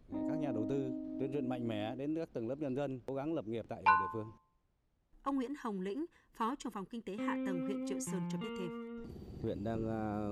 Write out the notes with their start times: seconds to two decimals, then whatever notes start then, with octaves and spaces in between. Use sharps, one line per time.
0.12 C4 D#4 D#5
3.86 A5 B5 C6 F#6
7.18 C4
8.07 F3
8.41 A#3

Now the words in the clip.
các nhà đầu tư tuyên truyền mạnh mẽ đến các tầng lớp nhân dân cố gắng lập nghiệp tại địa phương. Ông Nguyễn Hồng Lĩnh, Phó trưởng phòng kinh tế hạ tầng huyện Triệu Sơn cho biết thêm. Huyện đang